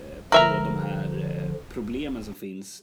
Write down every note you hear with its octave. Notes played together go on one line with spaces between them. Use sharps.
D3 F3 A#4 B4 E5 A#5